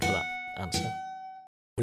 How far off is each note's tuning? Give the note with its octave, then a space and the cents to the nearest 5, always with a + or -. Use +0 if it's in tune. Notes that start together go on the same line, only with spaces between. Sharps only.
F#5 -10
F#5 +45